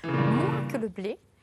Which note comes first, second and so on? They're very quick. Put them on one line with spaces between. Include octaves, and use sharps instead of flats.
E3 C#3 A#2 G2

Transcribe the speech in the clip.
moins que le blé,